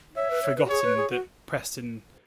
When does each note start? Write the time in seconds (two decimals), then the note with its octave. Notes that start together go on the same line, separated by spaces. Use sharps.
0.16 C#5 E5
0.30 B4
0.43 C#5
0.57 B4
0.65 F#4
0.69 G#4 C#5
0.84 B4
0.97 G#4
1.10 F#4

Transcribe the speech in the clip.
forgotten that Preston